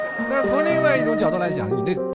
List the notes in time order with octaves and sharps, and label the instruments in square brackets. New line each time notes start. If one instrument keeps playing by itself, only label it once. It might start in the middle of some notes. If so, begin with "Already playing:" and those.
Already playing: [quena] D#5
[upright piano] A#3
G3
C3
D#3
A#3
F#3
G4
C4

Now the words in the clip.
但是从另外一种角度来讲，你那。